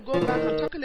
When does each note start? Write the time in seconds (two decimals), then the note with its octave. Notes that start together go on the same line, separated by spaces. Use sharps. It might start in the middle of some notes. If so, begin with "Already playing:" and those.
0.14 F3
0.21 E3
0.28 D#3